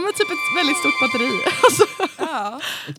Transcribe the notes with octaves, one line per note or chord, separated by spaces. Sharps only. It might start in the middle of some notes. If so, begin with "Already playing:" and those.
C6 D6